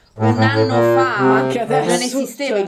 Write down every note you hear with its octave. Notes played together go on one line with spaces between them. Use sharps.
A2
A2
A2
A#2
C3
D3
F3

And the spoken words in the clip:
un anno fa adesso, non esisteva cioè...